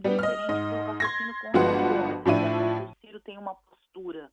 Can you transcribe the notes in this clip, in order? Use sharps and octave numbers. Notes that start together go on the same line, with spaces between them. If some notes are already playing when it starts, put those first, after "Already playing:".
G3 B3
D#5 F6
G#2 D#5
C6 G#6 A#6
G1 F3 G#3 B3 F#4 F#5
A2 F3 D4 E4 D#7